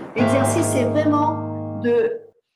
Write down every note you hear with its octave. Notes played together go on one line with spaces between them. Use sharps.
G#2 D#3 G#3 A#3 C5 E5